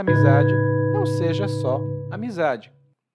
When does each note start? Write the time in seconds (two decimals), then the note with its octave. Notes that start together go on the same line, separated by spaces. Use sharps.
0.07 A2 C#3 D#4 B4 B5 G#6